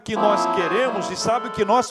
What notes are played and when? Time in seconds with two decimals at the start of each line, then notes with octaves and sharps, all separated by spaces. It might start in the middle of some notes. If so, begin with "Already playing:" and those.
0.15 F3 F#3 A#3 C4 E4
0.59 F#4 G#4 C5 C#5 G#5 D#6
0.86 F#3 G3 A#3 E4
1.20 G#3 A4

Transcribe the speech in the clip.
que nós queremos e sabe o que nós